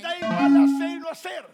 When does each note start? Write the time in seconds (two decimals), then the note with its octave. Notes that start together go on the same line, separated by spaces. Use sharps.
0.22 A3
0.31 F3
0.39 C#4